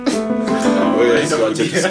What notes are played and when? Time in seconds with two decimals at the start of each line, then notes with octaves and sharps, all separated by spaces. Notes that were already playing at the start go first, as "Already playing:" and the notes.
Already playing: B3
0.13 A3
0.30 B3
0.48 A3 C4
0.65 B3 D4
0.82 C4 E4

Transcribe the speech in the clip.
Ah, wewe